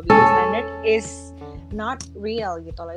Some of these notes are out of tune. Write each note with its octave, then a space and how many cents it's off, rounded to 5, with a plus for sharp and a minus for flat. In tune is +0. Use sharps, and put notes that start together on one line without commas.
C#4 +0 A4 +5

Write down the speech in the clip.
Beauty standard is not real gitu loh.